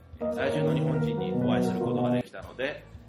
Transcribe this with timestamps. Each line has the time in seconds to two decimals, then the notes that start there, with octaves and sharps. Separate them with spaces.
0.21 A#3 D#5
0.37 A#3
0.46 C#5
0.54 D#3
0.64 A#4
0.69 D#3 B4
0.85 A#3
0.94 A#4
1.01 A#3
1.17 F#3 B4
1.34 B2
1.41 B4
1.50 F#3
1.65 B3 A#4
1.81 B2 F4
1.97 B2 F#4